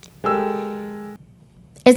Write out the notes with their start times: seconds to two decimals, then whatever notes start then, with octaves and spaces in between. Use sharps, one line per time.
0.24 G#3 G4 A4 A#4 E6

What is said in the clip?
Es